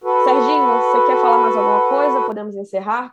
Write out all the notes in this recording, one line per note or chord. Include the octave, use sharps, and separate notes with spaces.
F#4 A4 B4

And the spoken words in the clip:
Serginho, você quer falar mais alguma coisa? Podemos encerrar?